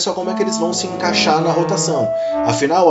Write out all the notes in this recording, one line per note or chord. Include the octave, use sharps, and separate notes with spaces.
A3
A1 E2 F#3
G#3
D#3 E3
E5
D4